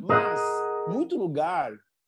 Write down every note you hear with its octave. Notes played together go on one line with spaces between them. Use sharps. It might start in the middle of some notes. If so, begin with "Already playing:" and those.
G#4 A#4 D#5 F5 F#5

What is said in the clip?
Mas muito lugar,